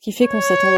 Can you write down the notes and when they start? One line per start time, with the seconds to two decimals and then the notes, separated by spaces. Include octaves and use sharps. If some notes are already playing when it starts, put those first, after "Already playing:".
0.23 C#5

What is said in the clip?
qui fait qu'on s'attend